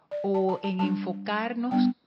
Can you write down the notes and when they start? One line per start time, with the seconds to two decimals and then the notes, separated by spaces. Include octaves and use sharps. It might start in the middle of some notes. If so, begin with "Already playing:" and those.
0.11 D5
0.34 A5
0.49 A5
0.64 A5
0.79 G3 D4 A5
1.71 G3 B3 D4 G5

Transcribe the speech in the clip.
o en enfocarnos